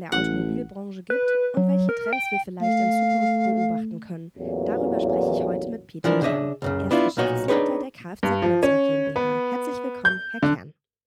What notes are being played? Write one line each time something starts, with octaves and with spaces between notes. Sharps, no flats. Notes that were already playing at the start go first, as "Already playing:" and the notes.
A1 F#5
B4
F#3
A#4
G5
A3 F5
A1 E2 A#2 F#3
E3 F3 D4 A#4
C#3 D4 D#5 E5
C#2 F#2 C#3
B3 D4 E4 F4
B1 A#2 D#4 F#4 C#5 D#5
D4 D#4 G#4 B4 C#5
G2
F3
C#4
B3
G6
D3